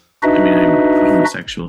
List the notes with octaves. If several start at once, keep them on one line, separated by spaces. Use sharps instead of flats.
D4 D#4 F#4 B4 D#5 E5